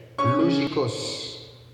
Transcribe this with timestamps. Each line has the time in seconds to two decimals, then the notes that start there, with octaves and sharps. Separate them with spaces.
0.18 C#4 C#6
0.40 C#3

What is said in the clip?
logikos.